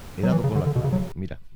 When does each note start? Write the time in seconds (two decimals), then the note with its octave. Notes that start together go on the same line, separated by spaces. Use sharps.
0.23 F#3
0.32 E3
0.44 C#3
0.55 D3
0.67 D3
0.76 B2
0.84 C#3
0.93 F#3